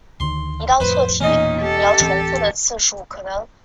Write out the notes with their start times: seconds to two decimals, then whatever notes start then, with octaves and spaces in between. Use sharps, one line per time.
0.20 D2 D3 D#3 C6
0.80 F2 A2 B4 C5
1.20 E1 A#2 E3 B3 C#4 D#4 D#5
1.61 G4 A4
2.00 D1 E3 C4